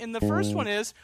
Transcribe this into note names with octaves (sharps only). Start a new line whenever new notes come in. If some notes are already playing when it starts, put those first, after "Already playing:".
G#2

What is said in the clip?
And the first one is